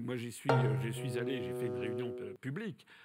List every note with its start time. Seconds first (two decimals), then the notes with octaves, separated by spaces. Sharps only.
0.49 C3 A#4
0.96 B2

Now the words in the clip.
Moi, j'y suis, euh, suis allé, j'ai fait une réunion euh, publique.